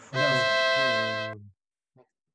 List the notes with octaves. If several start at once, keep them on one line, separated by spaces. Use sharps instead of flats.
C5 E5